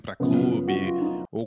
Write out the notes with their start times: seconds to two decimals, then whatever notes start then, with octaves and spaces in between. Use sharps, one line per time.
0.20 F#2 C#3 F3 B3
0.68 F#4
0.84 F4
1.01 D#4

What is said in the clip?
para clube, ou